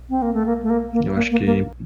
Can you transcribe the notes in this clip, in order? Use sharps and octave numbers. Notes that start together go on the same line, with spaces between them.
C4
A#3
A3
A#3
A3
A#3
A#3
A#3
A#3
A#3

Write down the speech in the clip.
Eu acho que é